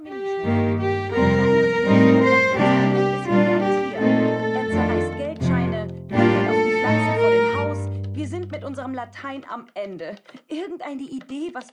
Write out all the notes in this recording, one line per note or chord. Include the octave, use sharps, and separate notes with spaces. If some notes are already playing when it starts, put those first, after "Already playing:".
G4
G2 D#3 A#3
G4
F2 C3 G3 C4 A#4
A2 G3 C4 D#4
C5
C3 G3 A#3 D4 G4
G4
A#2 G3 D4 F4
G4
A#2 A3 C4 D#4 A4
F2 D#3 A3 D4 F4
F2 C3 F3
A2 G3 A#3 D4 F4 G4
A4
A2 A3 D#4
A#4
G2